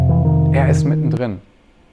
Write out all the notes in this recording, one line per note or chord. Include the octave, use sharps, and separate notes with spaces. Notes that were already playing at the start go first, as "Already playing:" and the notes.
Already playing: F2 C3
E3
D#3